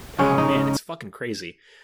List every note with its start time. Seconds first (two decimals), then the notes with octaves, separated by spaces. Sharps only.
0.19 C#3 G#3 C#4
0.38 D#4